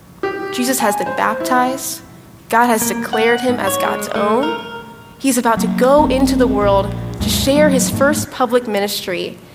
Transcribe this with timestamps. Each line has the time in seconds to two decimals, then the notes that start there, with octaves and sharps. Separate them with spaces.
0.23 G4
0.80 G#5
1.06 C5
1.40 E4
2.82 A#3
3.13 F#5
3.49 G#2
3.67 C#5
3.85 G#3
4.16 A3
4.43 A#4
5.57 F#3 A#3
5.98 G#1 F#2 C4
6.61 A#1
7.20 C#2 F#2 B2 G#3
7.55 A1 F3 F#3 B3
7.93 G#2 G#3 A3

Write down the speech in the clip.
Jesus has been baptized, God has declared him as God's own. He's about to go into the world to share his first public ministry,